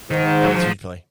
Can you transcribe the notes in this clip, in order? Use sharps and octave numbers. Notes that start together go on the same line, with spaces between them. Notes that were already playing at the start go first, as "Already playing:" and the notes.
G#2 D#3
F#3
F3